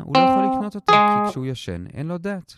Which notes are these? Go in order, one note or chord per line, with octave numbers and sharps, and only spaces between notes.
C4
G#3 G#4